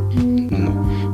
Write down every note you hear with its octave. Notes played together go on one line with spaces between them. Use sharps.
B3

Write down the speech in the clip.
no.